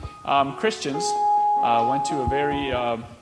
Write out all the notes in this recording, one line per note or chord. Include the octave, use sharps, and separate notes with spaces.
D#6
C6
F#4
G#4
G#5
G#5
C#4
D#6
F4
D#6
B5
C#5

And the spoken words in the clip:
um, Christians, uh, went to a very uh,